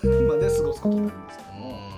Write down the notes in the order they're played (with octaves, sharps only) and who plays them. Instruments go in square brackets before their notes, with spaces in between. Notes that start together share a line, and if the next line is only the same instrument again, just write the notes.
[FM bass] C2 [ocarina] A#4
[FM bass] F1
G#3